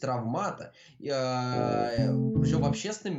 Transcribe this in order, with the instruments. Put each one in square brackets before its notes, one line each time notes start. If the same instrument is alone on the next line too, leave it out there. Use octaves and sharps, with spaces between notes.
[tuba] G#1
[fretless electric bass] C3 [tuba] A3
[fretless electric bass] D#2 C3 D#3